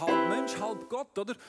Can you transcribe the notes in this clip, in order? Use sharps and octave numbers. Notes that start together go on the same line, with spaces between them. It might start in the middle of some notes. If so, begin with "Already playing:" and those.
C4 E4 G4 B4